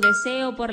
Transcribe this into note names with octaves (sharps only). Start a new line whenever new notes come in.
F6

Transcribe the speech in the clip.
deseo, por